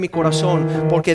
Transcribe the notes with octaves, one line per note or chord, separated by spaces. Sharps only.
E3
D#3
E3
D#3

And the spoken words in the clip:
mi corazón, porque